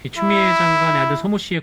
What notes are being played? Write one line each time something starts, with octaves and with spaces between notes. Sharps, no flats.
E4